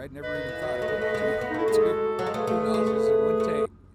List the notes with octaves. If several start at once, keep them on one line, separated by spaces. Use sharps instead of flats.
B4 D#5
D#3
E3
F#3
F#3
A3
G#3
A3
G#3
B3
B3
D#4
A3 E4
G#3 F#4
G#4
F#4 A4
F#3
G#3
A3 G#4 B4
A3
G#3
A3
A3